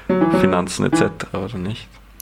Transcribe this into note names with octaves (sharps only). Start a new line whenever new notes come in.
F#3
E3
F#3
E3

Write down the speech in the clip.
Finanzen etc., oder nicht?